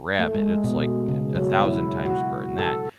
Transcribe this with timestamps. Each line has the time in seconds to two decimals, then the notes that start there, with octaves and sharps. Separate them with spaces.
0.19 A3
0.34 G#3
0.64 B2
1.08 C#3
1.35 F#3
1.65 E4
2.06 F#4
2.59 A4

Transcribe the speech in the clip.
Rabbit. It's like a thousand times better than that.